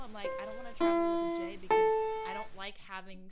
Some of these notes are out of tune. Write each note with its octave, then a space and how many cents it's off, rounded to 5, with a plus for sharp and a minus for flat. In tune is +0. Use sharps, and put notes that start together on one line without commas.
C5 +10
E4 +40
A4 -5